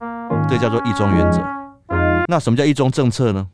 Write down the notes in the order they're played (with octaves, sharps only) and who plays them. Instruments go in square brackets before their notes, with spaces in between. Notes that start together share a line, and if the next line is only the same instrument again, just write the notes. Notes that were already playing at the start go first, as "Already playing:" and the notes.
Already playing: [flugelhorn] A#3
[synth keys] G#2 D#3 A#3 F4 [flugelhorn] C#4
[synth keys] F2 F3 G#3 D#4
[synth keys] F2 F3 G#3 D#4 [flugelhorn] F4